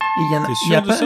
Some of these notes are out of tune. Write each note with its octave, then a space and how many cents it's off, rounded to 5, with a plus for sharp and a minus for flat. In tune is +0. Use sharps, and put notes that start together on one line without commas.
A5 +0 C6 +40